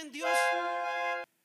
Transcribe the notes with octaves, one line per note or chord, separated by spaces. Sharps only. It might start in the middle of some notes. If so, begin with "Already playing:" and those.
C5 F5 G#5
F4
C5 F5 G#5